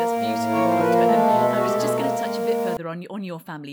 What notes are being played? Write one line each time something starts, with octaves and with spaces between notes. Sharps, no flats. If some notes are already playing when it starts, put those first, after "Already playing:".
Already playing: A#3 A#4
A2
A2
C#5
F3 C5
A#3 B4
A#4
G#3 A3 A4
B2
G#3
F#4
G4
B2 G#4
A4
G#3 A#3 A#4
G#3
G#3